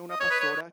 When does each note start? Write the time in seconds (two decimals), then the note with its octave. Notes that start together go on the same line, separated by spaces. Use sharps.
0.10 D#5
0.20 C#5
0.30 B4
0.40 C#5